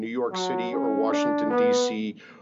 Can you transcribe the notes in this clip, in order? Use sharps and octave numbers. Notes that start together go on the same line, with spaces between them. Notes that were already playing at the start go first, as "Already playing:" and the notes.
F#3
C#4
D4
B3